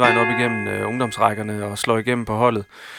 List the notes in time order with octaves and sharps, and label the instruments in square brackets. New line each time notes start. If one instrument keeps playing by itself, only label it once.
[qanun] F#4 F5 A5 [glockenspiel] G#6 C7 D#7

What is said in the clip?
vejen op igennem uh, ungdomsrækkerne og slår igennem på holdet.